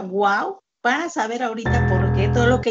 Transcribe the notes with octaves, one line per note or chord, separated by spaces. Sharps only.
E1 A6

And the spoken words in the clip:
wow, para saber ahorita por qué todo lo que